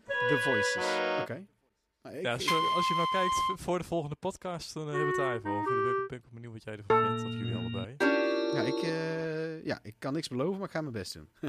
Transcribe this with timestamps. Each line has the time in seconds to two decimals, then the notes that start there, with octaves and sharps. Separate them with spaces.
0.10 B4 C#5
0.77 F#3 A#3 D#4
2.48 C6
4.93 F#4
5.45 D#4
5.66 G4
6.90 A#2 A#3 A4
8.00 C#4 D4 E4 F4 G4 A#4